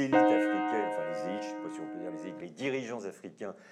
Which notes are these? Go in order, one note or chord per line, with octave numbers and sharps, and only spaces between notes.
D#4 C5 F#5